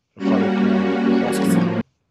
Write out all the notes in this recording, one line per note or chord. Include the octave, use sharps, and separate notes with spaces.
G3 A#3 C#4 F#4
A2 F3 A#3